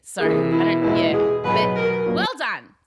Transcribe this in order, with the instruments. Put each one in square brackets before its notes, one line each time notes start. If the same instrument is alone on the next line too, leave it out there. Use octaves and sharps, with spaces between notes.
[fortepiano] E3 A#3 E4 A#4 [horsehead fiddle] G#4
[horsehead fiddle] E4
[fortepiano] B2 G#3 D#4 G#4 B4 [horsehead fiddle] E4
[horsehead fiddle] G#4
[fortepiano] B2 F#3 B3 D#4 G#4 [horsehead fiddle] B4
[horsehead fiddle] A#4
[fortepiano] A#2 F#3 A#3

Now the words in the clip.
So I don't, yeah. But well done.